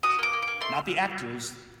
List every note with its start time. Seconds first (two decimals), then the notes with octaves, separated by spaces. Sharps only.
0.03 F#4 D#6
0.19 A#3 D6
0.33 A#3
0.42 D6
0.48 A#3
0.61 A3 C6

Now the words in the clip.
Not the actors,